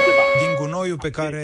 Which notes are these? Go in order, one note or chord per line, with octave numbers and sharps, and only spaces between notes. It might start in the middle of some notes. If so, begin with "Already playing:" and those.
Already playing: C#5